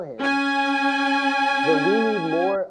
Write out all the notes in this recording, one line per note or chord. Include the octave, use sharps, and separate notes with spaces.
C#4 G#5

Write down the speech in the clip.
him that we need more